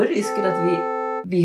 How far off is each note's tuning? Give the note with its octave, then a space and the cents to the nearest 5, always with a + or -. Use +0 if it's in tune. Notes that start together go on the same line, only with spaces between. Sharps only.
C4 -20 A4 +0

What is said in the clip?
är risken att vi, vi